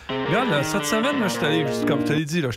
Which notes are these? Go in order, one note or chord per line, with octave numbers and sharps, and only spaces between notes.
C3 C4 G#4
A#2 A#3 G#4
G2 G3 G#4
D#3 G#4
D6
D3
D6
D3 D6
G#2
A#2 C5
A#2 C5
G#4
D#5
D4
D#4